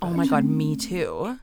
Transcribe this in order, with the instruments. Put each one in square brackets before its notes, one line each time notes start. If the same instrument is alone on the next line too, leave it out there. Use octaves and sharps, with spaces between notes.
[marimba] C#4
C4
A3
C4